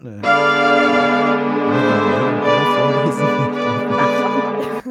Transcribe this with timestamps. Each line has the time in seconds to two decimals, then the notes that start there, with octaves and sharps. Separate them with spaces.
0.24 D3 G#3 B3 D4 D5 F5
1.71 C5 E5
2.44 B4 D5
3.16 D3 G#3 B3 B4 D5
3.53 B4 D5
3.90 B4 D5